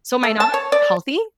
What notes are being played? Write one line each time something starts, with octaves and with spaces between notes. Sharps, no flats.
A3
A5
C#5
D5